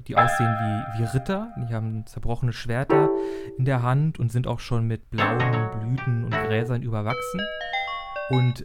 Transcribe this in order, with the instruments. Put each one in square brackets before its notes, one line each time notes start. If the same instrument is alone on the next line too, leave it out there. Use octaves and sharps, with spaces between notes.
[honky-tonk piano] D#5 F5 G5 E6 G#6 A6
[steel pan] E4 G4 A4 C#5
[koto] B3 C4 D4 A4 C5 C#5
A#2 D3 F3 F#4 C#5 D#5
F#3 C#5
G4
A2 E4 F#4
[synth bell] B4
D#5
F5
G5
C#6
D5
G#5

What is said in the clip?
die aussehen wie, wie Ritter. Die haben zerbrochene Schwerter in der Hand und sind auch schon mit blauen Blüten und Gräsern überwachsen. Und